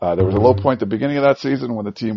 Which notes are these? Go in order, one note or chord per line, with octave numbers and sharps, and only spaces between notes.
G2
G2